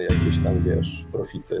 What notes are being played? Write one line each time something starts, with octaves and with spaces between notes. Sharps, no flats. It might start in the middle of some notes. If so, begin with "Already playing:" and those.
E2 G2 C#3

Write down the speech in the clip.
jakieś tam, wiesz, profity,